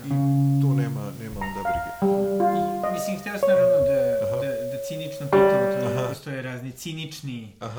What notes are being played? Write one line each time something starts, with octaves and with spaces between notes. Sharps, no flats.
C#3
A#5
F5
G3
F4
D#5
C#5
G3